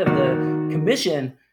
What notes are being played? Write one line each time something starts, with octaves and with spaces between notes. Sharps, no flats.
D#3 A#3 F#4 D5